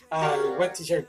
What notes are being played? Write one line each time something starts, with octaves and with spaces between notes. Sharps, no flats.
F#4 G4 A#4 C#5 D5 F5